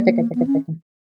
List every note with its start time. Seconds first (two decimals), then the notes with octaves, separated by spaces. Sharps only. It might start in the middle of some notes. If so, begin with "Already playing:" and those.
Already playing: A#3
0.35 B3
0.47 C#4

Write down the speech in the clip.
teka, teka, teka.